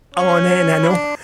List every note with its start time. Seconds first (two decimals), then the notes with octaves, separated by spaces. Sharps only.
0.15 C#4
0.83 E4
0.89 D4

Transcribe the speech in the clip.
On est un anneau.